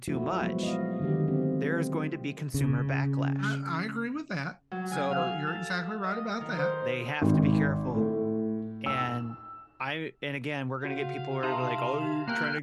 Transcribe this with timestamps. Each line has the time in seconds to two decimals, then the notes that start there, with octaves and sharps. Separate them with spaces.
0.08 F3 A3 E4 F#4
0.38 F3 F#3 G#3 B3
0.63 D#5 F5
1.00 D3 D#3 G4
1.28 C4
2.54 C#3
4.71 F#3
4.91 G#5
5.11 F5
5.47 A4
6.04 D#5
6.41 D#3
6.57 C5
7.22 G#1
7.95 A2
8.86 E6
10.85 C#3 F#4 F5
11.43 C3 D#4 E5 A5 C6
12.28 A#3 A#4 G5 F6 F#6